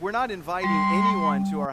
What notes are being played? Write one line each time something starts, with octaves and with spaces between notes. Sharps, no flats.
G3 C6